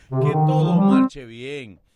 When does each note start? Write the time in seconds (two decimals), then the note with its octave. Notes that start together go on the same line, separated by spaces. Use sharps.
0.11 C3
0.21 D3
0.31 D#3
0.46 D#3
0.60 F3
0.75 G3
0.89 C4